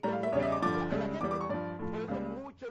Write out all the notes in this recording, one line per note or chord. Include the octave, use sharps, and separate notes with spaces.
A2 G3 A#5
F5
E5
E2 C#3 G3 C#5
E5
D6
G2 D3 F3 D6
C#2 C#3 G3
E2 E3 G3 D6
D6
C#6
G2 F3 D5
A2 F3
C#2 C#3 G3 F5